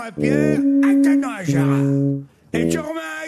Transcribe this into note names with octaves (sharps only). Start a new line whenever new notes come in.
D2
C#4
C#3
E2